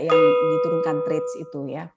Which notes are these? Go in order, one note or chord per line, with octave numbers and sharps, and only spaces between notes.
B4 D#6